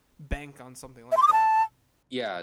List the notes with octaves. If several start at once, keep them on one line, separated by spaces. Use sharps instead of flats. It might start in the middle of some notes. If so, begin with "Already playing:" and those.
E5
C6
D6
D#6
A5